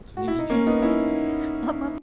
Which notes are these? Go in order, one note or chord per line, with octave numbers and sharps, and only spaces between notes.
F#4
E4
D#4
A#3 C#4
B3 D#4
C#4 E4